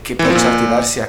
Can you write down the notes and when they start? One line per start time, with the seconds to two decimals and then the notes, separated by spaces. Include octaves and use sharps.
0.19 E3
0.25 C4
0.30 F3
0.35 A#2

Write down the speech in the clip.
che per certi versi ha